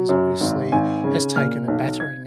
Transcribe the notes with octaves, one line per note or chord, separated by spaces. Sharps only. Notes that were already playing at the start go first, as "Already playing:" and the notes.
Already playing: F#3
F#2
G#1
G#1 G#5
C#3
A#2 F6
B1
G#6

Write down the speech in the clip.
is obviously has taken a battering